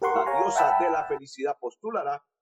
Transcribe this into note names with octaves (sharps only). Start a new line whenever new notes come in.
G4 A#4 F#5 C6 C#6
C#5 F5 G#5 A#5
E5 F#5 G5 A5 B5 E6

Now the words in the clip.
La diosa de la felicidad postulará